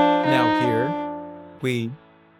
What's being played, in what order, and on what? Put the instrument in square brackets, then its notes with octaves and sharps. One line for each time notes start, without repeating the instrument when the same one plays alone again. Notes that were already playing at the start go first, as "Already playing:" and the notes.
Already playing: [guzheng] F3 [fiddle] D4
[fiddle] D#4
D4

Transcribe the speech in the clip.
Now, here we